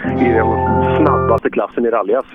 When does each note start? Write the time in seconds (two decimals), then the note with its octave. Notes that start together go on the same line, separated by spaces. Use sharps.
0.04 F2 C3 F3
0.19 G5
0.35 A5
0.51 A5
0.66 F2 C3 F3 F6
0.87 F6
1.08 D6